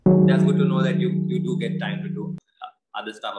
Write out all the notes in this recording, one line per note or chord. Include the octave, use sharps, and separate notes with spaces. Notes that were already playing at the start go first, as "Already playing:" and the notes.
D#3 F#3 G#3 D#4 G#4